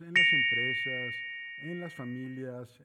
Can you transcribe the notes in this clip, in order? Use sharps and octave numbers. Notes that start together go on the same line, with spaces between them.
A#6 C#7 D7 F7